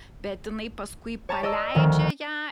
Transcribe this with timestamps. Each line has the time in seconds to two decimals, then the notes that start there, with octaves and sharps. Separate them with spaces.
1.29 C#5 A5 A#5
1.43 D5 D#5 A5 E6
1.75 D2 D#3 F3 F6